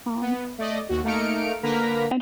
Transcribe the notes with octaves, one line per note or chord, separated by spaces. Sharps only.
B3
A3 D5 D#5
D#2 F#4
A3 A#3 D#4 F6 C#7 D7
D3 A#3 A#4 B4 A#5 B6